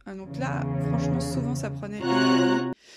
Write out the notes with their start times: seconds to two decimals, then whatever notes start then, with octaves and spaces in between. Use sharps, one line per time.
0.24 E2 C#3
2.00 C3 F4 F#4 C#5 A#5 F#6